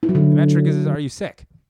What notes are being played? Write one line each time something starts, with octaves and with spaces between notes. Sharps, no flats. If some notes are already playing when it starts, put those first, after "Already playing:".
E4
F#3
D3